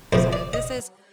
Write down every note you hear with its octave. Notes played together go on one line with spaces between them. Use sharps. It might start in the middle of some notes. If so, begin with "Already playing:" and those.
F2 C3 F3 C5
D5
D#5